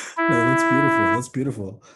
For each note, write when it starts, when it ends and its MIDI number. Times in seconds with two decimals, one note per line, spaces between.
0.17 1.14 64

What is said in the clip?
No that's beautiful. That's beautiful.